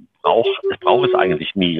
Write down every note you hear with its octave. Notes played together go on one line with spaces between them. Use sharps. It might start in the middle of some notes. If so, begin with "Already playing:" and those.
A4
G4
G4
F#4